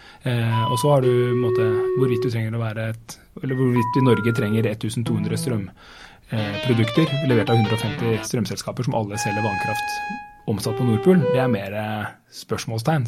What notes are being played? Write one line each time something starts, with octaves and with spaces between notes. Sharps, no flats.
B5
F#4
A#6
B5
G#4
F6
G#4
G#4
E3
D3
D#4
C3
D5
C5
E5
D4
G5
A#4
D3
F2
A2
G#5
G4
B4